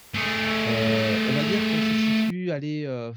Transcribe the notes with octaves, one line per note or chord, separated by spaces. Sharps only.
A3 G#4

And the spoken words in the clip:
on va dire qu'on se situe, allez,